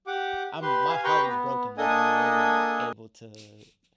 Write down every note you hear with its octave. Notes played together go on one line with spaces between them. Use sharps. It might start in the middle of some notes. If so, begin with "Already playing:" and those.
G4 F#5 D6
G4 B4 C6
F5 G#5
G4 B4 G5 A#5 C6 C#6
B3
A#3 D4 A4 D#5 G#5 D#6